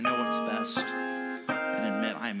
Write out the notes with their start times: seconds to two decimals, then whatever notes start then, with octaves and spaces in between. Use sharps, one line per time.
0.05 A#3 G#4 D#5
0.77 C4 F4 G#4
1.49 C4 D#4 A#4 F5